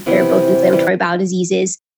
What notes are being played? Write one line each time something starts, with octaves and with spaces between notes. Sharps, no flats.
C3 E3 B3
E3 G3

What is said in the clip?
They're both inflammatory bowel diseases.